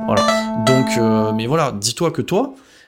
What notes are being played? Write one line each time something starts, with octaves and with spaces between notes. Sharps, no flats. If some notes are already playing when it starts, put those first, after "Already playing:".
Already playing: A3
D5
E5
E5